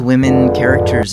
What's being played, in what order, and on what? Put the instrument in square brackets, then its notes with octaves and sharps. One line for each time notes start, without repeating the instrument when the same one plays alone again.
[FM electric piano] F2 [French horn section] D3 G#3 B3 D4 F4
[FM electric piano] F2 G#2